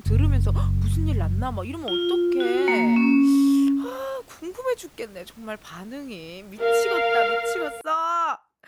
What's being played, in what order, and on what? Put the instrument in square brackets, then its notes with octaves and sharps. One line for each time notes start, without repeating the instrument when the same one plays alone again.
[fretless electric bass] F#1
[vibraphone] F4
F#4
A#3
C#4
[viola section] A#4 F5